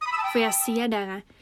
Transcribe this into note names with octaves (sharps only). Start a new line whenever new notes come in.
D#6
B5
E6
A5
G5